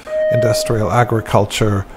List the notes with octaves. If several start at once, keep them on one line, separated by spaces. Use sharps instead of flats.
D#5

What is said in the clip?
industrial agriculture.